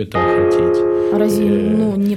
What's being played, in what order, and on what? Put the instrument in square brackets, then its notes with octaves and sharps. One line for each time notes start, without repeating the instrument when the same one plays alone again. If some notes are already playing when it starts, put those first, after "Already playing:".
[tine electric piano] F3 G#4 D#5